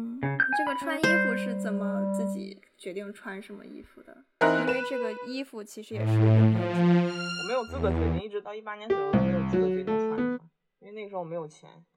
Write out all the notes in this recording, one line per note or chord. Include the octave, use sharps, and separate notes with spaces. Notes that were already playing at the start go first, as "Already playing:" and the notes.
C#3
G6
G#5
B5
C#4
G3 C5
E3 C4 D#4 A#4 F#6
B4 E7
A2
F3
F6
E2
G4
C2
F#3
A3
B3